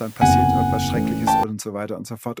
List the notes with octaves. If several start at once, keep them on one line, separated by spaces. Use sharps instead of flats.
F#1 E2 C3 F#5 G#5
E3 A3 C#4
G5 A5